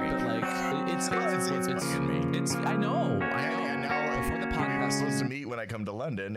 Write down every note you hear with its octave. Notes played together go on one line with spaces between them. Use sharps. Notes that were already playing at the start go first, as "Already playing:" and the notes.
Already playing: F#3 C4 D#4
F#3 C4 F#4
F#3 C4 F#4
C#3 F3 A#3
C#3 F3 A#3
A#3 C#4 F#4 C#5
A#3 C#4 F#4 C#5
C#3 G#3 C#4 F#4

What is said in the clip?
week, but like it's Well, it's- it's bugging me. It's I know, I and, know. and now before the podcast, we were supposed to meet when I come to London,